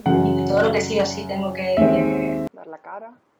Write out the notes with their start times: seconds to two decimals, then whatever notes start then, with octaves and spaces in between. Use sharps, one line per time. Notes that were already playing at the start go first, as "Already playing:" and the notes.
0.06 F#2 C#3 E3 F#5
1.77 D#2 D#3 G#3 C4 E5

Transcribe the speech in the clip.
y de todo lo que sí o sí tengo que dar la cara